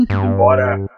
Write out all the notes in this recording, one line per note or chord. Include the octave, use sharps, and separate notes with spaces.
G2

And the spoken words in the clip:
embora